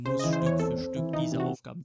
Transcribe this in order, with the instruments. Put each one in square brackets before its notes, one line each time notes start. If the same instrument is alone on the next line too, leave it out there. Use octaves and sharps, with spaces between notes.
[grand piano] C#3 [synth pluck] C5
[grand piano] E3 [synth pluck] D#5
[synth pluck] C5
[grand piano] E2 [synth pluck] C#5
[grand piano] C4 [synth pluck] A4
[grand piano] C4
E3
[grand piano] E3 [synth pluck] D#4
[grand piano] C3
[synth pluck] F#4